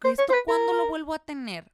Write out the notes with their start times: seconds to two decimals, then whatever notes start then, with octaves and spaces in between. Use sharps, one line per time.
0.05 C5
0.18 C#5
0.29 C5
0.34 B4
0.48 A#4